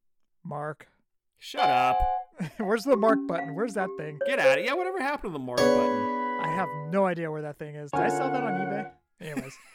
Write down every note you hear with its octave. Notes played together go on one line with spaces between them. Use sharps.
C5 F#5 G#5
F5
G4
C#4
F5
G4
C#5
C5
B3 D4 G#4 C#5 D5 B5
D3 C#4 F4 A#4 C#5 F#5 G#5